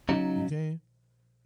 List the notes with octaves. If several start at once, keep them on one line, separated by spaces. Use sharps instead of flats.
C#3 F#3 D#4